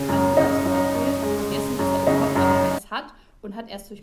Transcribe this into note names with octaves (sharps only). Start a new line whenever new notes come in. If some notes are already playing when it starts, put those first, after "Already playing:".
Already playing: C#3
F#2
C#3 D#4
F#2
F#2
G#3
C#3
F#2
C#3 D#4
F#2